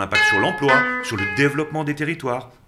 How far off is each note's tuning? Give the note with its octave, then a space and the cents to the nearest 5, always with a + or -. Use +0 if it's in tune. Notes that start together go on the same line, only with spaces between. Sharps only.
G#4 +40
B3 +20
G#4 +15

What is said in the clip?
impact sur l'emploi, sur le développement des territoires,